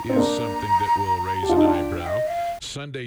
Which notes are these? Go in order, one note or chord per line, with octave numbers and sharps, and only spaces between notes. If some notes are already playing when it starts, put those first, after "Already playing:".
Already playing: A#5
C4
A#3 D4
G4 A5
F4
D#4
D4 F4
G5
D#5
F5